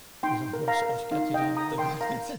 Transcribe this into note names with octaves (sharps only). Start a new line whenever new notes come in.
D#4 G5 C6
A#4
F5 A#5
A#4
D#4 F5
D#5 G5
D#4
A#5 D#6
A#4
G5 C6
A#4 F5 A#5